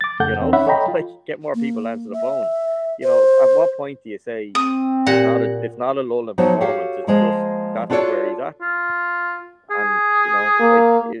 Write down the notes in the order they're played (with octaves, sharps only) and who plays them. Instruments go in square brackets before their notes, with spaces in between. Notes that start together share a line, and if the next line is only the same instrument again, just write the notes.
[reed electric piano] D6 A6
F2 C#3 A3 A4 F#5 G6
E2 C4
C#4 D#4 C#5 E5 F#5 B5
A4 C#5 D#5 G5 A#5 B5
F4
[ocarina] A#3
E5
C5
[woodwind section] C4 [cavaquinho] D#6
[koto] A#2 F#5 [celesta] G4 A#6
[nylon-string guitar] F3 F#3 B3 D#4 F#4
F#4 G4 A4 C#5 F5 F#5
F3 G#3 A#3
D4 F4 F#4 A4 C#5 D5
[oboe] F4
G#4
[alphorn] A#3